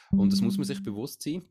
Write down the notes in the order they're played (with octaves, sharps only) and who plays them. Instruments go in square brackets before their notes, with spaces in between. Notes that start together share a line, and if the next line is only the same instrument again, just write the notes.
[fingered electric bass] G3